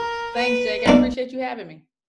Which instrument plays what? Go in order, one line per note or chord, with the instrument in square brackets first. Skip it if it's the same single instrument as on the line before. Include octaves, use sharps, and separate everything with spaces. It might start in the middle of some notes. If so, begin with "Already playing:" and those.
Already playing: [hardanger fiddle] A#4
B4
[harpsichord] B1 B2 A#3 D4